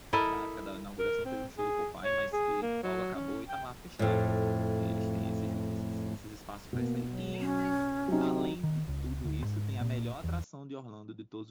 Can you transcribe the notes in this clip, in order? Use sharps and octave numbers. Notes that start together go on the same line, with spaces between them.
E4 A4 A#4 D#5
A#4
C4
G#4
C#5
G#4
A#3
F#3
C#4
G5
F2 A2
B2 A#3
F#3
C#4
C3 F#3 D#4
D#3
C#2
D2
G#2
A#2
E2